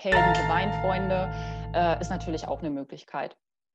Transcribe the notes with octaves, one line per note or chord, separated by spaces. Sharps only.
A1 D#3 A4 F5 A5 A#5 A6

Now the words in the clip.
hey, liebe Weinfreunde, äh, ist natürlich auch eine Möglichkeit.